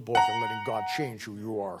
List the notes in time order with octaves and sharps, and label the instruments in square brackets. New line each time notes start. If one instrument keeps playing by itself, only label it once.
[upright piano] F#5 A#5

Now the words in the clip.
book and letting God change who you are.